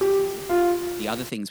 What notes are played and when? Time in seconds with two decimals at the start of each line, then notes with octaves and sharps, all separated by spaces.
0.01 G4
0.49 F4